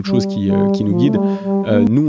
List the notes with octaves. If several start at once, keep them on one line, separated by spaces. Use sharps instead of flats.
G3
G3
F3
A3
G3
G3
A#3